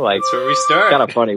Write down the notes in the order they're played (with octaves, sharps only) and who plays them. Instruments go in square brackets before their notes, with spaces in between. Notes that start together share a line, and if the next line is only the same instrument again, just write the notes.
[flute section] C5 D6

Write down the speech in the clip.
Like, that's where we start. Kind of funny.